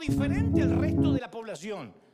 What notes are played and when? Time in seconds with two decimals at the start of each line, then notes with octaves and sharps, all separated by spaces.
0.08 A#2 C#3
0.18 G#2
0.27 G2
0.37 F2 G#2
0.53 E3 G#3 E4
0.98 C#3